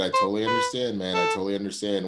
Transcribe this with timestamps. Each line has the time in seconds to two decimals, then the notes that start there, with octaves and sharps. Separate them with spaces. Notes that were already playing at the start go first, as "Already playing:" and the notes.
0.13 C5
0.47 B4
1.14 A4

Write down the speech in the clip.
I totally understand, man. I totally understand.